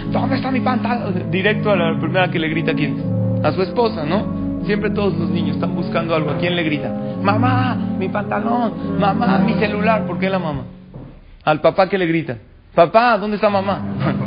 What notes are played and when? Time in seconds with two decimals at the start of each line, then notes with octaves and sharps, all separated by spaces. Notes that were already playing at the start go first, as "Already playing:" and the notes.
Already playing: A2 E3 G#3 C#4
0.39 A2 G#3 C#4
0.91 A2 E3 A3 C4
1.42 G#2 D#3 G#3 C#4
1.94 C3 D#3 F#3
2.45 G#2 D#3 A3 C#4
2.97 A2 F#3 C4
3.49 F#2 E3 A3 C4
4.01 F#2 E3 G#3 C#4
4.52 F#2 E3 G#3
5.04 G#2 D#3 F#3 A3 C#4
5.55 C#3 F#3 A3
6.07 G#2 E3 C4
6.58 C#3 G#3 C4
7.10 A2 F#3 C#4
7.62 G#2 F#3 A3 C4
8.13 C#3 G#3 C4
8.65 F#2 E3 A3 C#4
9.17 F#2 E3 C4
9.68 C#3 F#3 C4